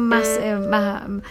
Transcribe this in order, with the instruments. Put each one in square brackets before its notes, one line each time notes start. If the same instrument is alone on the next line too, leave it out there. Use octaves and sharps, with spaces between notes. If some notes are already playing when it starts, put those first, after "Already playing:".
[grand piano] A3 [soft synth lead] D5